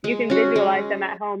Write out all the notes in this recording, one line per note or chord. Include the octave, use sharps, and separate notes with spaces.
G#3
C#4 F#4
G#3